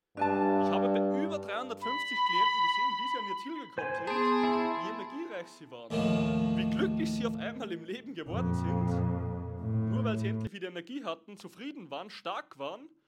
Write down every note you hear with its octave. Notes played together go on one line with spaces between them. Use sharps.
G2 D4 G#5 A5
B5
C5 G#5
B3 G#4 A5 C6
E4 A5
D#2 A2 D#3 F3
F2 A#2
A2